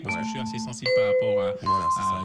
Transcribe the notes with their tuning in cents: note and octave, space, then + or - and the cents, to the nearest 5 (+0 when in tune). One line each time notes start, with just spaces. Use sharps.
A3 +5
C5 -45
C6 -5